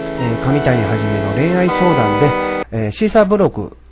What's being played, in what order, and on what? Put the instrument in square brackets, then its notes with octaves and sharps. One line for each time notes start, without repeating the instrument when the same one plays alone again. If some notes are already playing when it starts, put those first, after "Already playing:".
Already playing: [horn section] C#3 E3 A3
A#5
F#5
D#3 G3 B3 B5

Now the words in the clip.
えー、上谷はじめの恋愛相談で、えー、シーサーブログ